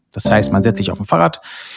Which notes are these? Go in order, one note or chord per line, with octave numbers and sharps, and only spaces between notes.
C#2 D5
G3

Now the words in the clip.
Das heißt, man setzt sich auf ein Fahrrad,